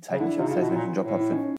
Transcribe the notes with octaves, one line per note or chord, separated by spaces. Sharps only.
C#3
D3 D4 E4
C3 D#4 F4
C#3
F4
B2 E4 F#4
A2
A#2
A2
E4
C#4 D#4